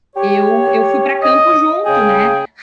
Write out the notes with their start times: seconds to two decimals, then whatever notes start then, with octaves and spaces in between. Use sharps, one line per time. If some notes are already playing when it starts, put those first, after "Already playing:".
0.16 G4 C#5
1.23 D#5
1.85 C#3 G#4 F5 G5